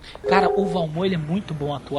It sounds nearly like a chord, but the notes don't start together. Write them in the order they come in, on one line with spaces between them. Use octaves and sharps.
G#4 C5 G4 G5 F#5